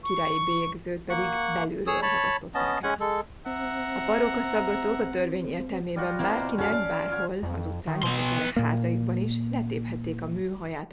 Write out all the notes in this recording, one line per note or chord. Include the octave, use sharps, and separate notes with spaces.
C#6
A#3 F#5 C#6
G#4 C#5 D#6 E6
C#5 A5 B5
B3 C#4 D#5 A5
G#3 C#4 F#5 G#5
G#3 A4
C4 E5 F#5 A#5
G3 F4 F#4
A#3 C4 E4 A#4 C5
B2
C#4 F#4 A4 F5
D5
F#4 C#5 F5
F2
D#3
B2 B3 C6
A#2 A#3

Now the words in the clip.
királyi bélyegzőt pedig belülről ragasztották rá. A paróka szaggatók a törvény értelmében bárkinek, bárhol, az utcán és akár a házaikban is letéphették a műhaját